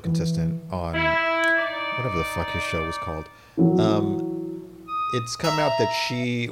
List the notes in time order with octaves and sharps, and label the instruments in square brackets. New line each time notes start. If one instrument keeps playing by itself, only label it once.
[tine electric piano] E3
[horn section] E4
D#4 D5
[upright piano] E3 F#3
[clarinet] D#6
[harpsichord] E5 [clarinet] A#5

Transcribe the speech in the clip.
contestant on whatever the fuck his show was called. Um, it's come out that she,